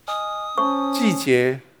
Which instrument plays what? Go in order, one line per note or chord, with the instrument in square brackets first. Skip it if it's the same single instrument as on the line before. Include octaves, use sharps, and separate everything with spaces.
[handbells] D#5 G#5 F6 [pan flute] D#6
[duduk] C#4 [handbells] C5 A5 [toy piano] C#6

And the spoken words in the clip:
季节